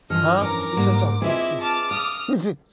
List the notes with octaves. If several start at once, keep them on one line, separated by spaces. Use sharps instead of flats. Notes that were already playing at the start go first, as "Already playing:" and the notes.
G2 E3 F4 A4 D#5 F6
F2 C#4 A#4 A#5 D6
G#2 G3 A#3
C4 E4 F4 G#4 B4 D#5 E5
A5 D6 F6
F5 D#6 F6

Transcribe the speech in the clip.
啊，你现在叫我意境。你是